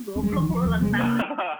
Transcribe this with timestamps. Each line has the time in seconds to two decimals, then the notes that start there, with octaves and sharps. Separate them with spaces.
0.15 D#2 C4
0.23 G#3
0.32 D#2 F3
0.40 D#3
0.49 D#2 F3
0.65 D#2 F3
0.82 C3 G#3
0.92 A#3
1.03 A#3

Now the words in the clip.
goblok lu ulang tahun.